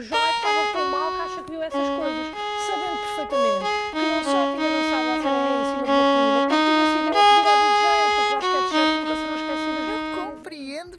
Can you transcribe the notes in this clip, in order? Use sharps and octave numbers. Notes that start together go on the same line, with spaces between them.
A#4
G#4
F#4
C#4
D#4
G#4
C#5
G#4
D#4
C#4
D#4
C#4
C#4
D#4
G#4
G#4
F#4
D#4
D#4